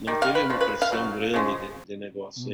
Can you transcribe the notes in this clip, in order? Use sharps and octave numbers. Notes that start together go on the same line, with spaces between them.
D#3 G3
F5
B4
C#3 F3
B4
F5
C#3 F#3
C#3 F3 G#3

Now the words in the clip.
Não teve uma pressão grande de, de negócio uhum.